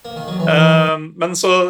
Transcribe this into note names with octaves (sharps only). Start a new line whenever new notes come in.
A#3
D#3
F#3
E3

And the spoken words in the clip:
Uh, men så